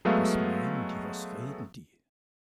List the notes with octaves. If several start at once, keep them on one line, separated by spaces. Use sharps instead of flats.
F#3 G#3 A3 B3 E5 F5